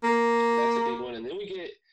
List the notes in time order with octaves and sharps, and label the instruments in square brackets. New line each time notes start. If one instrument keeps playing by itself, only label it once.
[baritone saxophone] A#3